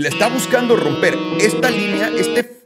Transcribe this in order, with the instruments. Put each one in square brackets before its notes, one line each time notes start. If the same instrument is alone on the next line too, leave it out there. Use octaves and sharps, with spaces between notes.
[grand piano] E3 [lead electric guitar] F#3
[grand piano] E3
A#3
E3
D#4
D#4
E3
A#3
[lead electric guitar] F#3
[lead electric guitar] G#3 [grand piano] A#3
[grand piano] D#4
A#3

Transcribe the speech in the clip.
le está buscando romper esta línea, este